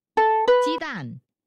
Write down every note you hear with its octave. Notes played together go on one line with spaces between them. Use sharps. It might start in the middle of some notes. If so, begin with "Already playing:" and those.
A4
B4